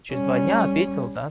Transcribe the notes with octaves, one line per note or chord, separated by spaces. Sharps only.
G3 C#4